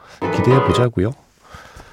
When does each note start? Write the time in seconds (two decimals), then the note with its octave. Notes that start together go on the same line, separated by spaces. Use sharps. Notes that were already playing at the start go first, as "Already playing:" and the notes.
0.22 D#3 E3 A4 B4
0.34 D4
0.50 G#3 B3 C#4
0.66 G4 D#5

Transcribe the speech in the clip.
기대해 보자고요.